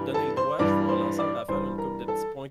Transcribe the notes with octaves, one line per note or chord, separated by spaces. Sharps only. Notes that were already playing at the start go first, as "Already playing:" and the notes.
Already playing: G2 E3 G3
A4 A5
C5 C6
G2 E3 G3 D5 D6
C5 C6
D5 D6
G2 E3 G3 C5 C6
A#4 A#5
A4 A5